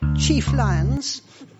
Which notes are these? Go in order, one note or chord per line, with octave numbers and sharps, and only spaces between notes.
D2
C#2